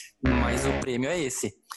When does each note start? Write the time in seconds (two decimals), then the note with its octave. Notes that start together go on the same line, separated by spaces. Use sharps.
0.25 C#2
0.64 C#2